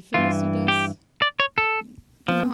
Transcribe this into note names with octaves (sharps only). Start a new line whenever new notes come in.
G2 E3 F4
G4
D5
C#5
A4
F3